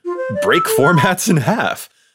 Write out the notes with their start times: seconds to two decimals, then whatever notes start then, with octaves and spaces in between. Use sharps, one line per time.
0.05 F4
0.17 C5
0.34 D5
0.51 E6
0.67 A4
0.83 F6
0.94 B5